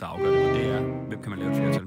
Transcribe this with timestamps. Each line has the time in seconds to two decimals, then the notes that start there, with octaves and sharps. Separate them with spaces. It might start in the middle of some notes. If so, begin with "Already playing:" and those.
0.17 E2 C3 D#3 G4
1.35 C#3 E3 G#3 C#4